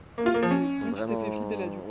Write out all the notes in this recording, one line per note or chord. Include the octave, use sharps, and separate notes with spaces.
A#3
F4
A#3
F3
C#4